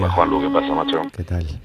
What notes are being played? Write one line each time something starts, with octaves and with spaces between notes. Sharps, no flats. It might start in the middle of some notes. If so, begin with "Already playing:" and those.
C#4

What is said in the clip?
Hola Juan Luis, ¿qué pasa, macho? ¿Qué tal?